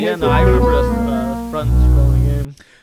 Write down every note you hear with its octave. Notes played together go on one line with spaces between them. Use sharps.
B1 B2 B3
B3
A#3
B1 B2